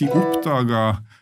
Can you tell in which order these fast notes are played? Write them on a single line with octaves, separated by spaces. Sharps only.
F#5 B4 E4 D5